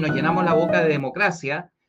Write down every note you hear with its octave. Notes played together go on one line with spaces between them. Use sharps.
D#3 F#3 B3 F#6
G#5
E5
D#5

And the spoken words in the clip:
nos llenamos la boca de democracia,